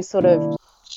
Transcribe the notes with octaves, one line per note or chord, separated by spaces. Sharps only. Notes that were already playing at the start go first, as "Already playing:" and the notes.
C3 D#3 G3 A#3 D4 E4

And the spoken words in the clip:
sort of